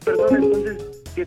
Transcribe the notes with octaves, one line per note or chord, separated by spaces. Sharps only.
A4
C5
C#4
G#4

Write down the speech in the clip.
persona. Entonces, que